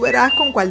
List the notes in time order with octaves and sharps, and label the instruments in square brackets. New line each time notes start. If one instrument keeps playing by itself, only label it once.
[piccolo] E7
B6
G6
G#6
F7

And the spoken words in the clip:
verás con cuál